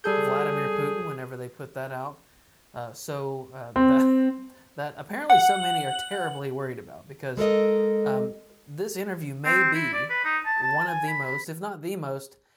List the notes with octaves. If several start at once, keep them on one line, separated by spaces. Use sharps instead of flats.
G3 G#4 A4 G6
C4
F#5
G#3 A4 A#4 D#5
C4
E4
D5
B4
D#4
A5
A5
G#5
B5
B5